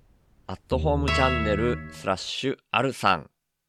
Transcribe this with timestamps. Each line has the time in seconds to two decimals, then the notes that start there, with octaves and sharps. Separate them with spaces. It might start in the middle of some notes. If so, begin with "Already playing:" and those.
0.71 D#2
1.08 C#5 E5